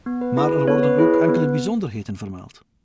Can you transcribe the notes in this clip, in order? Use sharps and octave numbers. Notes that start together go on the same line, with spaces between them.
B3
B4
E4 G#4 B4
B4
B3 C#5
B4
E4 G#4 C#5
B4
B3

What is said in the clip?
Maar er worden ook enkele bijzonderheden vermeld.